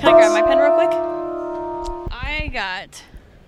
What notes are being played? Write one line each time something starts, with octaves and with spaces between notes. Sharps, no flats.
D#4 F4 D5 E5